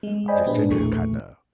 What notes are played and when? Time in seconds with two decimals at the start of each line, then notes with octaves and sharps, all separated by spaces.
0.03 G#3
0.28 C5 D5 D#5 G5 G#5 B5
0.46 A#2 B3 D4 G#4
0.69 B1 E2 A#2 E3 A3 C#6